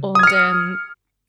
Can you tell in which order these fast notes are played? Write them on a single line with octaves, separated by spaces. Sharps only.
D#6 G#6 F6 C#7